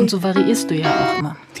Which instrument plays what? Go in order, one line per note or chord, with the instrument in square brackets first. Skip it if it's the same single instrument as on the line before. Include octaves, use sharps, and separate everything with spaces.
[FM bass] C#4 [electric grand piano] E4 B4
[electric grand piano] D#4 E4 G4 [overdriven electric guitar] F#4 [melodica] F5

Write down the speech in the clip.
Und so variierst du ja auch immer.